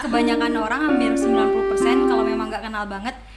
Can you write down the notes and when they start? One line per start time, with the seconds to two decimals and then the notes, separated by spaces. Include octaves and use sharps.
0.11 D4 D#4 A#4
0.88 C#4 F4 F#4 D5
1.23 G4
1.80 C4 F4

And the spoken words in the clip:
kebanyakan orang hampir 90% kalau memang nggak kenal banget,